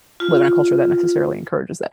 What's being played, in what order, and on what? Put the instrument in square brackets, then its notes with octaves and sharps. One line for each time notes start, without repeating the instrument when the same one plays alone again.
[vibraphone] F4